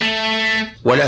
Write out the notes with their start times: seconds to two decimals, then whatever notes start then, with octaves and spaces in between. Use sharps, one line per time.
0.01 A3